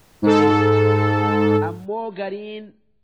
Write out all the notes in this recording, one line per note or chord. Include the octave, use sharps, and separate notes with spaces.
G#2 A4